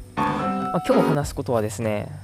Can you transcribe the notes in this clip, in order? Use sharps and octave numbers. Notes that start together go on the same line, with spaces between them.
G#1 D2 B3 A5 C#6
G3 C4 F#5 E6
F#5
A#3 B3 C#4 F#4 G#4 A#4